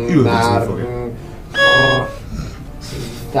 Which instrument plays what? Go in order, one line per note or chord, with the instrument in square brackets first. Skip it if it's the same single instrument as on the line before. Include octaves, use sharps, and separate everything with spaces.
[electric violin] C#5 G#6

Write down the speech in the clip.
üldözni Már, fogja. Mm,